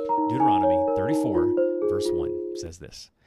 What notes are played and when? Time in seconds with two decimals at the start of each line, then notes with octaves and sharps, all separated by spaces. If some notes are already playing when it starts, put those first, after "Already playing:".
Already playing: D#4 A#4 C#5
0.09 A#5
0.18 D#4
0.40 D#4 G#5
0.63 C#5
0.88 A#4
1.11 D#4
1.35 F4
1.57 C5
1.82 G#4
2.06 F4